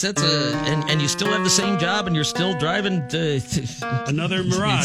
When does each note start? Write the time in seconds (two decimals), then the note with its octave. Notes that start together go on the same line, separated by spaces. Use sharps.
0.16 D3
0.53 D#3
0.88 F3
1.25 F#3
1.62 A#3
2.35 B3
3.82 A#3